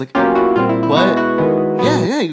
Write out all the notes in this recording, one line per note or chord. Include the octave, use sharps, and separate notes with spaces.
B2 F#3 A#3 C#4 F4 G4
E4 F#4
A#2 G3 C4 F4
E4
E4
B2 G#3 B3 E4 F#4
E4 F#4
D#3 G#3 B3
A#2 F#3 B3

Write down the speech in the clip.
Like, what? Yeah, yeah.